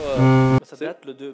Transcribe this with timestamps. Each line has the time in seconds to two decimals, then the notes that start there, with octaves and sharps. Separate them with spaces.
0.16 C3